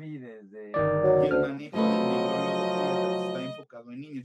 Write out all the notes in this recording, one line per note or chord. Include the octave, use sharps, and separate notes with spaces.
G1 D#3 D5
F#3
D2 F6
C#3 F3 F#3 A3 B4 D#5